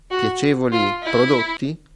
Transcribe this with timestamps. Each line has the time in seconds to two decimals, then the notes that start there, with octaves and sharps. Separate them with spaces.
0.11 F#4
0.72 F4
1.03 E4